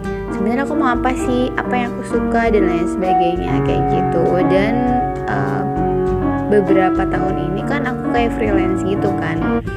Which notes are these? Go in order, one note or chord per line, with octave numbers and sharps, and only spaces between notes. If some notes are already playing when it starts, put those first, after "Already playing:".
Already playing: G3 G4
A#3
E4
G4
G3
A#3
E4
F#4
C#3
F#3
C#4
F#4
C#3
F#3
C#4
E4
D3
A#3
C#4
E4
D3
A#3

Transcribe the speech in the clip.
sebenarnya aku mau apa sih apa yang aku suka dan lain sebagainya kayak gitu. Dan uh, beberapa tahun ini kan aku kayak freelance gitu kan.